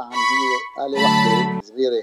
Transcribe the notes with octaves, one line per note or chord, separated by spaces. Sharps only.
B5 C#6
D3 F#3 A3 A5 B5